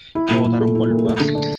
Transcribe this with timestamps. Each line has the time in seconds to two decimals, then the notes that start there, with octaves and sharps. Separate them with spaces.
0.15 E4
0.30 A#2
0.45 A#2
0.60 A3
0.75 E4
0.90 A#2
1.05 A3
1.20 D3
1.35 D4